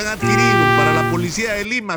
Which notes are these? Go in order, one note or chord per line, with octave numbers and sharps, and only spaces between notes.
A#2 G4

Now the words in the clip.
han adquirido para la policía de Lima